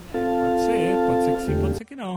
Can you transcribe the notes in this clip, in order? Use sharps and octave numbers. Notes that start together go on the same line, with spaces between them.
C4 F4 A4 F5 A5
E2 D3 G#3 A3 G4